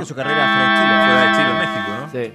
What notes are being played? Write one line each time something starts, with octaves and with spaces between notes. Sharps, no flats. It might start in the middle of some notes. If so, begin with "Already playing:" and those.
G#3 E4 E5 G5 C#6 A6